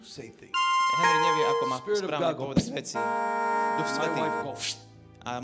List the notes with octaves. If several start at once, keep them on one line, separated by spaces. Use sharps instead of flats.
C6 F6
A#4 G#5
G#3 A#3 A#4